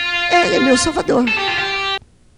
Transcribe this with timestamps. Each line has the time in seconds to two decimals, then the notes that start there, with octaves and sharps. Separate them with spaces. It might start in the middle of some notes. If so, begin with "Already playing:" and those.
Already playing: F4
1.28 A4
1.38 G4
1.49 F4
1.59 G4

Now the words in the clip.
Ele é meu salvador.